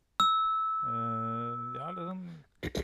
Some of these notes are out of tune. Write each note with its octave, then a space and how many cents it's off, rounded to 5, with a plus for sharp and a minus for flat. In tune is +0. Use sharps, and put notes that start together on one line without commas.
E6 -15